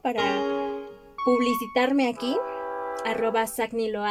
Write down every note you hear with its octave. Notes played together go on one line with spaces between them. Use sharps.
C#4 G#4 A#4 G#5 A#5 C6
C#6
C#4 E4 G4 B4